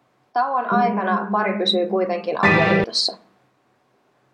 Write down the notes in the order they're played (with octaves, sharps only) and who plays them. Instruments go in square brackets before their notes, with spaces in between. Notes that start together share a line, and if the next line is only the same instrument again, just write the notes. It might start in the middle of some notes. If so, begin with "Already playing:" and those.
[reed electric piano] G3 G#3
[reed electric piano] A2 D#3 E3 [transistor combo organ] G3 [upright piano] A6 B6 D#7